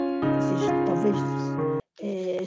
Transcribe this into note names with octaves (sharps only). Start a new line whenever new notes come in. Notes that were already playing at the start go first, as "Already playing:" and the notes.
Already playing: C#4 F4
C#3 D#4
G#4
C#3 F4
C#3
D#3